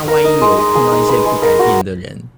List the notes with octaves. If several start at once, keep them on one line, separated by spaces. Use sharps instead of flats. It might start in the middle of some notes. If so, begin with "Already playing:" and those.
A#4
D#4
G#3
G#3
G#4
D#4
B4
G#3
A#4
F#4